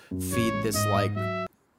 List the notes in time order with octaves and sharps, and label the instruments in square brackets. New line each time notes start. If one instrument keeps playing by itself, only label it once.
[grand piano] F#2
[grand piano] A1 [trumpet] C#5
[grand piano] G#3
[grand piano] G#2 [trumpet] D#5
[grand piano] G#2
[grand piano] F#3 [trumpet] E5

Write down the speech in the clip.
feed this like